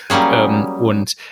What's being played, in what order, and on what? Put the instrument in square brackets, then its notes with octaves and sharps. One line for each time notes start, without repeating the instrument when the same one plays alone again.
[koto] F#3 G3 A#3 C#4 G#4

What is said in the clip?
Ähm, und